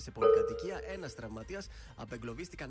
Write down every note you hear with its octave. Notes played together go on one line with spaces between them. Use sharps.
A4 A#4 C#5